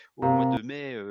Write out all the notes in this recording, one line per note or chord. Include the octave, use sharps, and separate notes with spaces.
C3 G4 A#4 F5 A#5